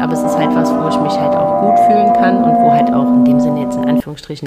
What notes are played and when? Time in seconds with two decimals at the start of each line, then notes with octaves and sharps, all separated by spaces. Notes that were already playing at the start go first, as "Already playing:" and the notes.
Already playing: B3
0.08 D#3 G3
0.24 G2 C4
0.33 B3
0.39 E3 G3 C4
0.55 G2 B3
0.70 E3 G3 B3
0.85 G2 B3
1.01 E3 G3
1.16 G2
1.32 E3 G3
1.48 A#2
1.62 F3
1.78 A#2
1.94 F3
2.08 A#2 B3
2.25 F3
2.40 A#2
2.56 F3
2.70 B2 B3
2.85 G3 B3
3.01 B2 B3
3.16 G3
3.32 B2
3.47 G3
3.62 B2
3.77 G3 B3